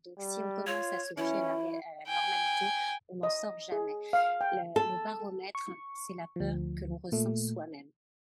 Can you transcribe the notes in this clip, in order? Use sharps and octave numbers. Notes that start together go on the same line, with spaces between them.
G3
F4 C#5
E3 F#3 C#4 E4 C#5
G5 G#5
D#5
G#4
F5
G5
A4
C#6
D2 F3
A#2 A3